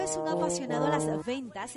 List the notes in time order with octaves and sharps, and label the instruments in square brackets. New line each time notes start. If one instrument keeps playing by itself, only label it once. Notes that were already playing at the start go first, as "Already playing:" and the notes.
Already playing: [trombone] D#3
[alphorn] F3
[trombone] D3 [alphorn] D#3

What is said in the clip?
es un apasionado a las ventas